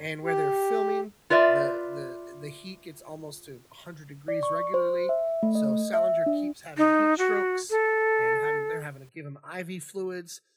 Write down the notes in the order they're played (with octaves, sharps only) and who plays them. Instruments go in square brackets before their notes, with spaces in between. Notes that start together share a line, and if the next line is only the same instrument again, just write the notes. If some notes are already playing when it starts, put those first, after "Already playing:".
[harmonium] G4
[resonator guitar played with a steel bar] F4 B4 D5 E5
[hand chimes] D5
C#6
C5
E5
A3
D#5
E5
D4
[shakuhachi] D#4
F#4
A4